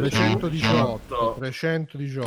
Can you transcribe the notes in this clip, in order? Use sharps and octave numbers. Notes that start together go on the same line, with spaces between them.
A2
A2
A#2